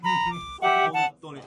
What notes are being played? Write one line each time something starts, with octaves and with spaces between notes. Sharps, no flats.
A#5 B5
D6
G4 E5 F#5
F#5 A5